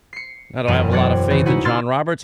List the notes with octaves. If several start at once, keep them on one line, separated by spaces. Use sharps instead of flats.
C7 C#7
E1 F#2 D#7
F#3 C4 D5 F#6 G#6 C#7
C#3 E3 C#4
C#4 D#4 E4 F#4 G#4
C6 E6 F6 G#6 A6